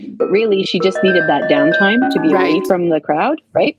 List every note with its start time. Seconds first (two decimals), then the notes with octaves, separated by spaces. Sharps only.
0.20 A#4
0.80 A#4
0.95 D#5
1.08 C#5
1.20 D#5
1.42 D#5
1.57 D#5
1.71 C#5
2.02 C#4
2.17 D#4
2.32 F#4